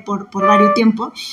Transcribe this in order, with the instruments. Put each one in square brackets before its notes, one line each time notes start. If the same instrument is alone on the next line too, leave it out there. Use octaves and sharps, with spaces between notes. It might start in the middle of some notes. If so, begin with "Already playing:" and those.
[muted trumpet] D5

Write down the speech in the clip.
por, por varios tiempos,